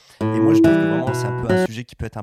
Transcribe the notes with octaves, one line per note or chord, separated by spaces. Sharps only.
A2
E3 G3
B2
F#3